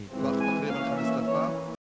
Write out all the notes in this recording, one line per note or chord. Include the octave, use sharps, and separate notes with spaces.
E3 G#3 C4
G#5
E3 A#3 C#4 F5
E5
E3 A#3 C#4 C#5